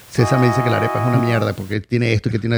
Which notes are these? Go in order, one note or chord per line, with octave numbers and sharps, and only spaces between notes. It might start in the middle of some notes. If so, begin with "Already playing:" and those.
E4 F#4 D#5 G#5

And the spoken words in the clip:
César me dice que la arepa es una mierda porque tiene esto y que tiene